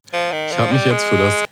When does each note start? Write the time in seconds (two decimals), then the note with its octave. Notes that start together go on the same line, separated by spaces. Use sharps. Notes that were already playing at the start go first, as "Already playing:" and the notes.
0.13 F3
0.32 D#3
0.52 F3
0.72 G3
0.91 G#3